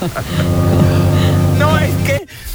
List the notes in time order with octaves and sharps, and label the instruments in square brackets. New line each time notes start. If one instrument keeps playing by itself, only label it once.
[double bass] G1 F2